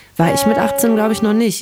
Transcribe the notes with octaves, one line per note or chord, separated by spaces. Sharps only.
C#4
G4